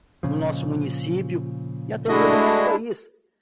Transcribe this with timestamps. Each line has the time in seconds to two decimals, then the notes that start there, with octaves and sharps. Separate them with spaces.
0.23 A#2 C#3 F3
2.08 G#3 A3 D4 E4 F#4 D#5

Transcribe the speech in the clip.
no nosso município e até mesmo no nosso país